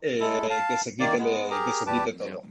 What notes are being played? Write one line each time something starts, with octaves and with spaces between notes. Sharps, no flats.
G#3 E4 A4
F5 A5
D#3 A#3 D5
G#3 B3
G4 G#4 A#4 A#5
E2 G3 G4 B4 A5 D6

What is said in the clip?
eh, que se quite, le- que se quite todo.